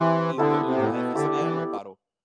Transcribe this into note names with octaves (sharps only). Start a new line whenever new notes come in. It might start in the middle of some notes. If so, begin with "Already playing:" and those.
Already playing: E3 C4 G4
D3 B3 E4 A4
C3
A2
B2
D3 E4 G4 D5
D3
E3